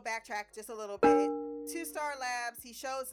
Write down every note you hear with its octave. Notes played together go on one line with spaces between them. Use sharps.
D4 A#4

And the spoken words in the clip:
backtrack just a little bit. To Star Labs. He shows